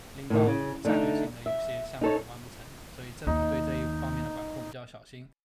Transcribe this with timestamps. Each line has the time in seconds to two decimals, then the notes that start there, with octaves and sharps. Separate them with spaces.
0.30 A2 D#3
0.47 C#3
0.85 D3 A3 D#4
1.46 E5
2.01 D#4 A4 C#5
3.27 D#2 D#4